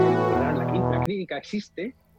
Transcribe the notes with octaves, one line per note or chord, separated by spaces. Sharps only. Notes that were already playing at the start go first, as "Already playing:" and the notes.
Already playing: A2 E3 F#4
E2 B2